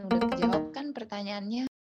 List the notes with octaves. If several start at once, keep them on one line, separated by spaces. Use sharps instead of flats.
A#3
A#3
C4
A#3
D#3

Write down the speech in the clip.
Udah kejawab kan pertanyaannya?